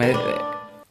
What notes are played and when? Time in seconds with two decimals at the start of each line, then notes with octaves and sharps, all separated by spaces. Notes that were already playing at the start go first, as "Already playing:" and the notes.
0.03 D#3
0.08 B3
0.14 D4